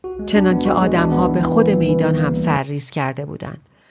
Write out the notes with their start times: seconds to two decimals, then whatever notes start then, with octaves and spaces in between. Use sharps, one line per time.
0.04 F#4
0.19 G#3
0.35 D4
0.51 B3
0.66 F#4
0.81 G#3
0.97 D4
1.11 B3
1.28 E3
1.43 E3
1.59 A#3
1.73 G3
1.89 E3
2.05 E3
2.19 A#3
2.36 G3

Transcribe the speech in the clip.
چنان که آدمها به خود میدان هم سرریز کرده بودند.